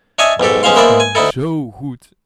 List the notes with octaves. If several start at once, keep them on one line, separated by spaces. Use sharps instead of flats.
D4 C#5 D#5 E5 G#5 A5
B1 G#2 G4 A4
B1 G#3 C#4 C5 F5 C6
G#3 A#3 B3 E4 C5 D5
G#5
D2 D#4 E4 A4